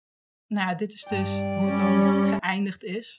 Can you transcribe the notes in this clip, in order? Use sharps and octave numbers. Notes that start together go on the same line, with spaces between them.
G2 D5 G5
G3 C#4